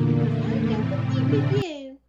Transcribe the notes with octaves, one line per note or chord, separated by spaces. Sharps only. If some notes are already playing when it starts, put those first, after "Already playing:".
Already playing: E2 A#2 D3 A#3
A3
A2 C3 E3 C4
D3 D4